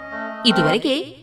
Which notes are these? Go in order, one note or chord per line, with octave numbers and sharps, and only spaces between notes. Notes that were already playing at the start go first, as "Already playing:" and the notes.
Already playing: C#4 D#5
A3
A3
C4 A#4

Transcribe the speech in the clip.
ಇದುವರೆಗೆ